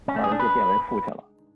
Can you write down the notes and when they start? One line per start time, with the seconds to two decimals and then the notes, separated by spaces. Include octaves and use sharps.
0.08 C#4
0.16 A3
0.24 G#4
0.32 D4
0.40 B4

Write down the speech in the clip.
儿子变为父亲了，